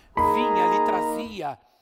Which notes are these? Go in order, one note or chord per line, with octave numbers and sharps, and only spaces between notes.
A#3 D#4 G#4 A#5 B5